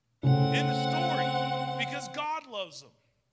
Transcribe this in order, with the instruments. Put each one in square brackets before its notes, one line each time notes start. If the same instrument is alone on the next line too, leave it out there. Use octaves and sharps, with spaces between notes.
[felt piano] A2 C#3 A3 [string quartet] C4 F#5